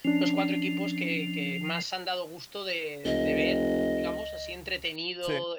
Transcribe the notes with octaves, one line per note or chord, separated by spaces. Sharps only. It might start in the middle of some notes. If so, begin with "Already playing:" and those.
F3 C#4 D4
F1 C#2 D#5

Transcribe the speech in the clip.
los cuatro equipos que, más han dado gusto de, ver digamos, así entretenido.